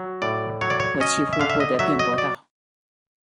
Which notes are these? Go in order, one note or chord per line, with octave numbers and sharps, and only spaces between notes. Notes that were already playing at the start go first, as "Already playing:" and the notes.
Already playing: F#3
A2 D5
F#3 C#5
D5
C#5
C#4 D#5
E5
D3 F5
E5
D#5
F#3 E5
D#5
D5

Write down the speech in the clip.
我气呼呼的辩驳道